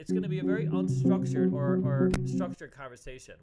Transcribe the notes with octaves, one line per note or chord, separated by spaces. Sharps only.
F#3 C#4 F#4
D#3
F#3 C#4 F#4
D#3
F#3 C#4 F#4
C3
F#3 C4 F#4
C3
F#3 C4 F#4
C3
F#3 C4 F#4
C3
F#3 C4 F#4
C3
F#3 C4